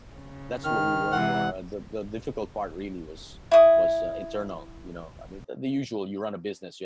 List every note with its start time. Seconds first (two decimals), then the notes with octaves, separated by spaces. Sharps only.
0.13 C#3
0.64 D#3 F6
1.12 C3 E3 G#3 F#5
3.51 E4 D#6